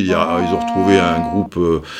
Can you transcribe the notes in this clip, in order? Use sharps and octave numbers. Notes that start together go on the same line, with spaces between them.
G#3
B3
A#3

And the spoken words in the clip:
Ils ont retrouvé un groupe euh,